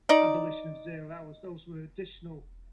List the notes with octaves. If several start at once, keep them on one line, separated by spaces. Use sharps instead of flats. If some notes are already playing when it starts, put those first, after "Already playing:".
D#4 D5